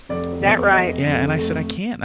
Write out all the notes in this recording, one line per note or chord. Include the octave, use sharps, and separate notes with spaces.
F1 D5
E2
F1 D#5
F1
A3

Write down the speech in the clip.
Is that right? Yeah, and I said I can't.